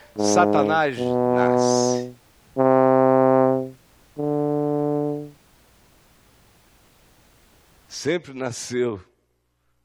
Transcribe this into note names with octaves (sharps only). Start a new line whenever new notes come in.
G#2
B2
C3
D3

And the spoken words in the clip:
Satanás nasce. Sempre nasceu